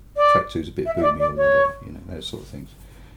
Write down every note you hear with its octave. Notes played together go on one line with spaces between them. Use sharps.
D5
E5
E5
D5
D5
C#5